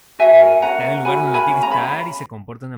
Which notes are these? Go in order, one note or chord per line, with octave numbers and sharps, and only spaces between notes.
F#4 E5 G#5
A#4
C#4 F#5 A#5
C#4
F#4 G#5 B5
A#4
G#5 B5
C#4
A#5
C#4 B5